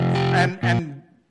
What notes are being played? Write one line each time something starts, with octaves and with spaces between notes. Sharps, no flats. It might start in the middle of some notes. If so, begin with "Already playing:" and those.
Already playing: C3 F3
G4
A#2